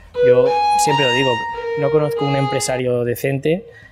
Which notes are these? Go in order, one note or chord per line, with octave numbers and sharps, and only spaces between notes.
B4
G#5
A#5
A#4
G#4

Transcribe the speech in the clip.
Yo siempre lo digo, no conozco un empresario decente